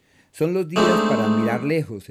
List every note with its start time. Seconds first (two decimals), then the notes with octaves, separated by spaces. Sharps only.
0.76 G#3 A3 C4 D4 D#4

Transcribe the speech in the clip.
Son los días para mirar lejos.